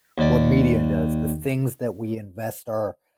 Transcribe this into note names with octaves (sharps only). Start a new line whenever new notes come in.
D#2 D5